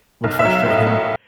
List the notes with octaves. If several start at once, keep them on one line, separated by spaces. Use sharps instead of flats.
B1
E5
F#3
F5
A2 D#5
A3